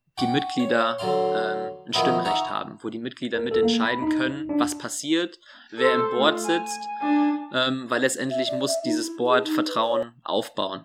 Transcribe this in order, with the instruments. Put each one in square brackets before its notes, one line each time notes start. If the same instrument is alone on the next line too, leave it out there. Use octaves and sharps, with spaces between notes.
[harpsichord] F#5 G5 C#6 D6
C#5
D3 F#3 D4 D5 F5 C6
D#3 F3 B3 D#4 E4
D#4 E5 F#5 A#5 B5 C#6
[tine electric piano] A#4
A4
A#3
B5
D#4
D#4
D4
[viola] A4 C5
A3 F4
G#5
D4 G#5
[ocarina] E5
D5
E5
D#4
E4
G#4
D#4
B4
C#5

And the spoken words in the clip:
die Mitglieder ähm, ein Stimmrecht haben, wo die Mitglieder mitentscheiden können, was passiert, wer im Board sitzt, ähm, weil letztendlich muss dieses Board Vertrauen aufbauen.